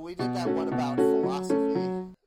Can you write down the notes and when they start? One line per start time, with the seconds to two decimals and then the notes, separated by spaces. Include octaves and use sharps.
0.19 B2
0.45 A3 C#4 F#4 A4
0.71 B2
0.97 A3 C#4 F#4 A4
1.23 F#3
1.50 A3 C#4
1.75 F#3